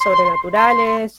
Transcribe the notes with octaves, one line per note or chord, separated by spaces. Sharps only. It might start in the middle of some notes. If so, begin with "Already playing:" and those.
Already playing: C6
C6